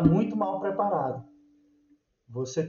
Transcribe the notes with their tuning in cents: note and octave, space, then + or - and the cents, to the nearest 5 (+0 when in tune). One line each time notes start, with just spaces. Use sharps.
D4 -5